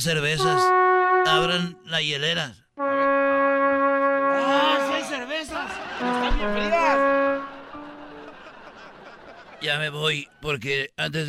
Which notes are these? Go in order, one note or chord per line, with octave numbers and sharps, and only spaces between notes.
F#4
C#4
B3
G#3
C#4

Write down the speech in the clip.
cervezas. Abran la hielera. A ver, ah, no. ¡Ah, sí hay cervezas! Están bien frías. Ya me voy, porque antes